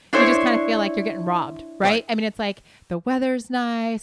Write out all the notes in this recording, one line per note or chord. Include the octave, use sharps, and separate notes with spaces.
D4 E4 C5 C#5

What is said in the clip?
you just kind of feel like you're getting robbed, right? Right. I mean, it's like the weather's nice.